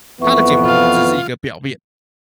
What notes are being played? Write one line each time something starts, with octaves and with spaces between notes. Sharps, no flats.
F2 E3 B3 E5 C#6
F4 F5